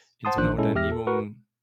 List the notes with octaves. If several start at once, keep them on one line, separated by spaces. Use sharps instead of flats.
C5 F#5 A5 C6 D#6
A1 D#3 F3 D4 C5 F#6
A#2 G#3 C#4 E4 A4
E2 G4 E5 F6 A#6
A4
F#4 A#4 B4 C#6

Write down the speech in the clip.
in so einer Unternehmung